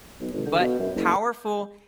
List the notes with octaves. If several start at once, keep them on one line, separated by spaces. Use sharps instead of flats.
B1
G#1
D3
B2
F#2
F#1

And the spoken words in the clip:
But powerful